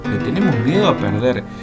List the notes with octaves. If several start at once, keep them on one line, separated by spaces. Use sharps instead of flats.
C#3 B3
E3
F#2
B3
F#2 A#3
C#3
B3
E3
D#3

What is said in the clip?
Le tenemos miedo a perder